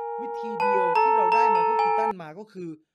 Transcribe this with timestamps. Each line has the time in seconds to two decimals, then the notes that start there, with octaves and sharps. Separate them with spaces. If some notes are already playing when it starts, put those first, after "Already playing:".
Already playing: A#4 G#5
0.60 B4 A5
0.95 A4 A#5
1.31 A4 A#5
1.55 A5
1.79 G#5